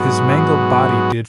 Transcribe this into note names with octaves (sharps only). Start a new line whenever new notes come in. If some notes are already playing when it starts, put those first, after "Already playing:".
Already playing: G#2 F#3 B3 F#4
E4
F#4